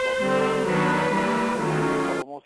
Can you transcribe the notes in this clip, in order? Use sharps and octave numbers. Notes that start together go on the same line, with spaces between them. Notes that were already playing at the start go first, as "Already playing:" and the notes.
Already playing: C5
D3 G3 C4
D#3 F#3 B3 D4 B4
E3 G3 A#3
D#3 F#3 A3 C#4 F4